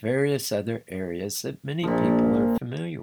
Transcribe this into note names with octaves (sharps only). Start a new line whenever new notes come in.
A#1 A#2 F3